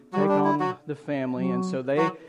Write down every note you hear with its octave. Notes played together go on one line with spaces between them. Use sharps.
F#3 G3 F#4
D4
E4
F#3 F#4
F#3
F#3 F#4